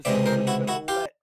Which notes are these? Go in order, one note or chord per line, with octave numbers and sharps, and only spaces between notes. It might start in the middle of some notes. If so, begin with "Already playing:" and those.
C#2 C3 E3 G#3 D5 E5
A#4 C5
E4 F#4
E4 F#4
F4 G4